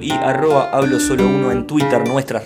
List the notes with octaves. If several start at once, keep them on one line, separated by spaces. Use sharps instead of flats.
C3
F4
D4
G3
C#3
D5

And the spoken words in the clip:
y arroba Hablo Solo 1 en Twitter, nuestras